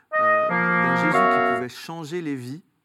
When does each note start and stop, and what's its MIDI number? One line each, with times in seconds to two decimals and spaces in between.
0.13 0.49 75
0.49 1.09 53
0.49 1.09 58
1.13 1.57 42
1.13 1.57 59
1.13 1.57 66
1.13 1.57 73
1.13 1.57 76
1.13 1.57 77